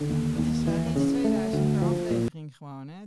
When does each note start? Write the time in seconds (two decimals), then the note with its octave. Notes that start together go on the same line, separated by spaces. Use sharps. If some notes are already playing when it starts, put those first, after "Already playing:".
Already playing: D3
0.10 D#2
0.38 D#2
0.67 E3
0.96 C#3
1.24 A3
1.53 D2
1.82 F3
2.11 A#2